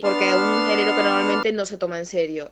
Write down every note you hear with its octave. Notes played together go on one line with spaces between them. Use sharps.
B3 D4 A5 C6 F6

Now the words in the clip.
porque es un género que normalmente no se toma en serio.